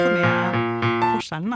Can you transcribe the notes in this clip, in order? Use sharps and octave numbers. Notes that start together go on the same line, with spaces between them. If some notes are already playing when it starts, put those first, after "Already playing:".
Already playing: F3 F5
A#2
A#2
A#2
A5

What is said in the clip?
som er forskjellen.